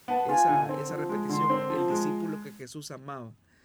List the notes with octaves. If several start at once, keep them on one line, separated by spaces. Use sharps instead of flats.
B3 A5
F4 G#5
D3
C4
F3
G#3
D3 C6
C4
F3
G#3